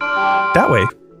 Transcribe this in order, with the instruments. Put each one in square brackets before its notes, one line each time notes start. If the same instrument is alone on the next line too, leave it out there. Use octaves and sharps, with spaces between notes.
[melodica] D4 [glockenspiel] C6 F6 D7
[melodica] G3 G4